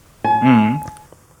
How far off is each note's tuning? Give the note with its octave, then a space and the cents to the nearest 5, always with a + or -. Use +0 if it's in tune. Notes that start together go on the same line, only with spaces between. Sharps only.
G#5 +40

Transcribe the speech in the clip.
Mhm.